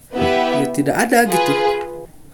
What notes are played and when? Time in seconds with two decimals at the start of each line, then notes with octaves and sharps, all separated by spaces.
0.14 B3 E4 G4 B4 E5
1.27 F4 G#4 B4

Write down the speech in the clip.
yo tidak ada gitu.